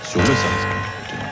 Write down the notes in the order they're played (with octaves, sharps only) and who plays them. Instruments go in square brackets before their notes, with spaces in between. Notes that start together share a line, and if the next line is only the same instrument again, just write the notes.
[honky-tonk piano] G1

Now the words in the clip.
Sur le service,